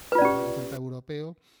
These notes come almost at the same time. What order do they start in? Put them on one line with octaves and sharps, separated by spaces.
B4 F4 D5 C#4 G4